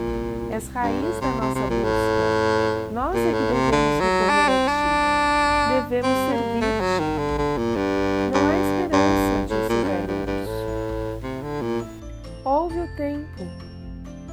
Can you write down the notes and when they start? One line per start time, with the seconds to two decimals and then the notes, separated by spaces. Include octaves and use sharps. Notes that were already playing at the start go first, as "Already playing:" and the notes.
Already playing: A#2
0.83 G2
1.02 A2
1.21 C3
1.41 C3
1.55 C3
1.70 A#2
1.84 A2
3.14 A#2
3.33 A2
3.53 C3
3.72 D3
4.00 F#3
4.30 D4
4.48 C4
4.68 D4
6.03 C4
6.32 A#3
6.61 A3
6.80 F#3
6.99 D#3
7.18 D3
7.38 D3
7.57 A#2
7.76 G2
8.34 G2
8.92 G2
9.50 A2
9.69 A#2
9.83 F#2
9.89 G2
10.07 G2
10.27 G2
10.46 A2
11.23 C3
11.42 D3
11.62 A#2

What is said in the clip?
És raiz da nossa busca. Nós é que devemos recorrer a ti. Devemos servir-te. Não há esperança, disse o velho urso. Houve o tempo.